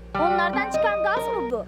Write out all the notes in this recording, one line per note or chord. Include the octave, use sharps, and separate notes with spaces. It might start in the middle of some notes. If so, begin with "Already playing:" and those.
G3
C4
D#5
A#4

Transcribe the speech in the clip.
Onlardan çıkan gaz mı bu?